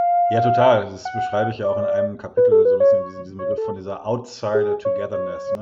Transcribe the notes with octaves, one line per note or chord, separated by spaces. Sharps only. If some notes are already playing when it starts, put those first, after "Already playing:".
Already playing: F5
F#5
D5
B4
A4
B4
C#5
C#5
A4
G#4
C#5
C#5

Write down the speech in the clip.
ja, total. Das beschreibe ich ja auch in einem Kapitel so ein bisschen diesen, diesen Begriff von dieser Outsider Togetherness. Ne?